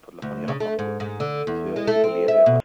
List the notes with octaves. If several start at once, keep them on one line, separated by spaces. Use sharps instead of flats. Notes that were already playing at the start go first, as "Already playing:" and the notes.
D2
C#3
A3
G#2
G#2
D3
E2
G#3
A3
C4
E5
B2